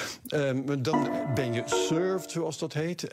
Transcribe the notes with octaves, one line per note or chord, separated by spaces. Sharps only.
B3 D4 F4 E5 B5
F#4 A#4 F5